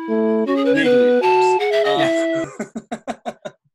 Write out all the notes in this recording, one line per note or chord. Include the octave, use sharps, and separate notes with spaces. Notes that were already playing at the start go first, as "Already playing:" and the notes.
Already playing: E4
A3
C#4 F#4
G#4
B4
C#5
B3 B4
F#4 A5
G#4 F#5
E5
D#5
E4 E5